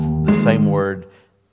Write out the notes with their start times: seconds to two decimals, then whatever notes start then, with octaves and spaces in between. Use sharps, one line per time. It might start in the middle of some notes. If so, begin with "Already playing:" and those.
Already playing: D#2
0.28 D#3 G#3